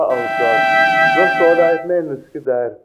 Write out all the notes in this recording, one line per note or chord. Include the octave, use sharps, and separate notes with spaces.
E5 G5